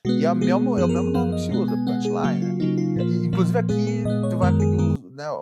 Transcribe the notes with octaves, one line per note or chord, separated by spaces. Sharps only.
B2 G#3 B3 F#4
B2 G#3 B3 G#4
F#2 F3 B3 G#4
A#4
G#4
F#2 F3 B3 F5
D#5
B2 G#3 B3
G#5
B2 G#3 B3 F#5
G#4
C#3 F#3 A#3 F#4
F4
C#3 F#3 A#3 D#4
F4
A#2 F3 A#3
A#2 F3 A#3
A#2 G#3 B3 G#4
G#4
A#2 G#3 B3 D#5
C#5
F#2 D#3 G#3 B3 A#4
G#4
D#3 G#3 B3 G#4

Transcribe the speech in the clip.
e é o, mesmo, é o mesmo nome que se usa, punchline, né? É, e, Inclusive aqui, teve uma época que o, né,